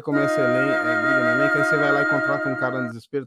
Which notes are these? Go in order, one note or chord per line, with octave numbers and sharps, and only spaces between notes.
D#4 F4 D#5 F6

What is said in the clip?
começa elen é, briga no elenco, aí você vai lá e contrata um cara no desespero